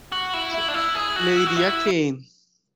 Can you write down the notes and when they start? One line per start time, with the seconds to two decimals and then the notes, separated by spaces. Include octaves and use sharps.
0.12 F#4
0.34 E4
0.54 E4
0.68 D4
0.74 E4
0.95 G#4
1.16 F#4
1.37 E4
1.46 F#4
1.57 E4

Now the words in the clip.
le diría que,